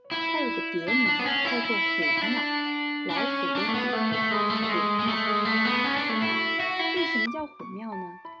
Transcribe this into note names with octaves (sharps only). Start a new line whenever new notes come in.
E4
D4
D4
B3
C#4
E4
E4
E4
E4
D4
D4
C#4
D4
A3
B3
A3
A3
G#3
A3
A3
G#3
G#3
A3
G#3
A3
B3
C#4
D4
A3
E4
F#4
E4
E4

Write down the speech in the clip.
它有个别名叫做虎庙，老虎的虎，虎庙。为什么叫虎庙呢？